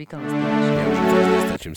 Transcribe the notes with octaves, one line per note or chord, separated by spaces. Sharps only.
D3 A3 D4
F#3 A3 C#4 F#4 A4